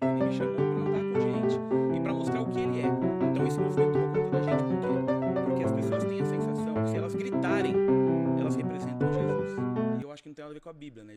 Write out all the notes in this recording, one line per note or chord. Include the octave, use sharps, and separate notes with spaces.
C3 E5
G3 D5
G3 B4
D3 G4
G3
G4
G3
B2 A4
A3
G4
A3
C3 G4
E3
C3
B2 F#4
F#3
F#4
B2
C3 F#4
F#3 E4
C3 E4
D3 F#4
F#3 G4
D3 A4
D3 G4
F#3 A4
D3 C5
E5
C3 D5
F#3
B4
C3
C5
C3 D5
E5
F#3
D5
C3 C5
A2 C5
G3
D5
G3
D3
A3
A3
A2
G3
G3
C3 E4
E4
G3
F#4
G3 G4
C3
E3
C3
B2
F#3
B2
D3 B4
C5
G3
B4
G3
B2
A3